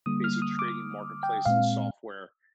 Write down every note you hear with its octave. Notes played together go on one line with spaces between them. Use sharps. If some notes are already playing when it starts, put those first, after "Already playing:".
D3 G3 A#3 D#6
F6
D#6
D6
G5
A#2 G#3 C4 F5